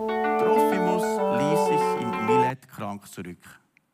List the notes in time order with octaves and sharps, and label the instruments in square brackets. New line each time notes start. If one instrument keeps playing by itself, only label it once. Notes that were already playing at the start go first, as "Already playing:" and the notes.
Already playing: [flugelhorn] A3
[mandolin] F#4
D4
A4
D4
F#5
D#5
F#5
[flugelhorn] G3 [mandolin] A4
[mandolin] F#5
A4
[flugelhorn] F#3 [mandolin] A4
[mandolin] C4
A4
C4
A4